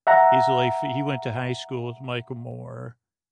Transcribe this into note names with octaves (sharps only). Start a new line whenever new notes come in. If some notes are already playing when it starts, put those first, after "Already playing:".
E5 F#5 A#5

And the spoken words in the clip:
his life. He went to high school with Michael Moore,